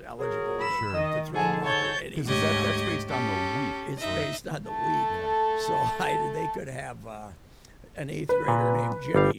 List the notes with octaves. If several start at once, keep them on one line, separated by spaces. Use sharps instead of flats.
F#3 G#4 A#4
B5 E6
D#3 D#5
G#2 D3 F3 G#4 F#5 A5
C#5 G6 A6
D2 G#2 G4 C#5 D#5 G#6
C#4 G4 A4
D#4 D#5 E5
A3 A4
B4
A#2
G1 G3 F5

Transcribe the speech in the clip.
eligible to, Sure. to throw more innings. Because is that that's based on the week? It's correct? based on the week. Yeah. So I, they could have uh, an eighth grader named Jimmy